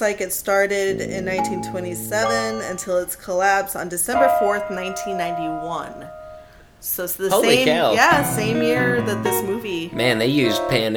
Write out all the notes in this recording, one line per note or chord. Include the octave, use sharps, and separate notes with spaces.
A1
A2 G#5
C#5 G5 D6
D#5 F5 B5
B1 C3 E3 F#5
D#4
C3 F#3
A2
F#4 A#4
E4
D#4 F4 C5 C#5 E5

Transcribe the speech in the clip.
like it started in 1927 until its collapse on December 4th, 1991. So it's the Holy same, cow. yeah, same year that this movie. Man, they used Pan